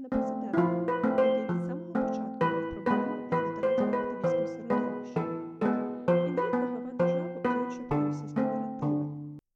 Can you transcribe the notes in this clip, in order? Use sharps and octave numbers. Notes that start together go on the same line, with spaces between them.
A3 C4
E4
F3 F4
B4
A3 C4
C5
F3
A3 C4
E3 B4
G#3 B3 B4
E3 B4
C5
G#3 B3
B4
E3 C5
G#3 B3 B4
E3 A4
G#3 B3 A4
F3 C5
B4
B3
F3 C5
B3 B4
D3 A4
A3 C4
D3